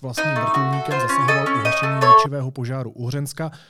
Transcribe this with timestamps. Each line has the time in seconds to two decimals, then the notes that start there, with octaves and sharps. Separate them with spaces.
0.17 D#4 D#5
0.36 A3
0.54 F#4
0.73 A4
0.91 F4 C5
1.09 C#4
1.28 A4 D#5
1.46 C#4
1.65 D#4 D#5
1.83 A3
2.01 A4 C#5